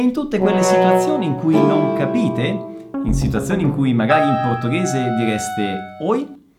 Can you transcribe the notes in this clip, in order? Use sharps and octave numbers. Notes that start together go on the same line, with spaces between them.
B2 F#3
G3 A3 E4 F4 G4
C#4
F#1
C#2
C#3
F3
D3
D#5 G5 E6 G#6
F#5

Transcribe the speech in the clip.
in tutte quelle situazioni in cui non capite, in situazioni in cui magari in portoghese direste oi,